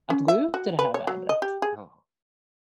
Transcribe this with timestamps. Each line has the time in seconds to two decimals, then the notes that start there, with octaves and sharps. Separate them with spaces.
0.10 C#4
0.28 E5
0.54 F#4
0.79 B4
0.94 C#5
1.07 F#3
1.29 D#5
1.42 G4
1.62 G#4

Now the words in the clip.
Att gå ut i det här vädret. Ja.